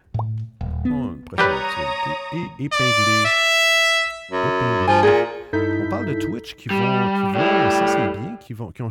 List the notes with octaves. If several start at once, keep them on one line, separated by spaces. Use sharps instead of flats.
A2
D#1
B3
G3 G4 B4 C#5 A#5 D#6
D5
E5
F#2
F3 G#5
A#2 F4 G#4
G2 D#4 E4 A4 G6 B6
G3
A2 G3 E4